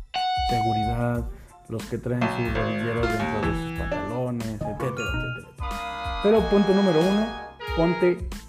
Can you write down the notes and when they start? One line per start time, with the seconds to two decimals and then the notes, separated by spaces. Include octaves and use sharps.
0.16 F#5
2.21 B1
2.55 G#1
3.03 F4
3.19 D#2
3.43 E3
3.92 D4
4.61 D3 D#3 A#3 D#5 G#5
4.80 F#2 A2 F4 B4 C#6 D6
4.97 A#2 F6 D#7 F7
5.14 B2 D#4
5.61 A#3 D4 F5 B5 D#6
6.31 G3 G#3 A#3 F#4 D#5 G#5
7.61 G#4 A#4